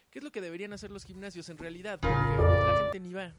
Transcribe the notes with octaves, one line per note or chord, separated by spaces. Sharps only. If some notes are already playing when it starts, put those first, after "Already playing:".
A1 F#2 C#3 F4 A#4
F2 D5